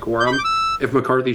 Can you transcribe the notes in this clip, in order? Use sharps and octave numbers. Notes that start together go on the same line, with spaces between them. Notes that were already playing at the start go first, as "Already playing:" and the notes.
G6
B5
G6
D6
E6